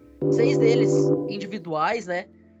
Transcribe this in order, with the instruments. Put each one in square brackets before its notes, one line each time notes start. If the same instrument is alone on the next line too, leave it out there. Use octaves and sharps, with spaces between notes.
[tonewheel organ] D3 C#4 D4 F4 G4 B4